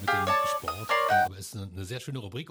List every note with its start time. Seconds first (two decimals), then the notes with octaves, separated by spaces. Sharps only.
0.07 G4 G#4 F5
0.27 C#5 D5 A5
0.68 D#6
0.89 A#4 C#5 D5 C6
1.08 D#4 F#5 G5